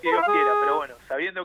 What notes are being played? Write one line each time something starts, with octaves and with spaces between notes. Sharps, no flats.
B4
A4
E4
F5
G#4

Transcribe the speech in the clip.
que Dios quiera, pero bueno, sabiendo